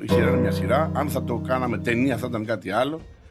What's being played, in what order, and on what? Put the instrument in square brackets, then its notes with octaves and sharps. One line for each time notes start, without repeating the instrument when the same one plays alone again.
[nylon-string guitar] F#2 D#3 G3 D#4 B4 A5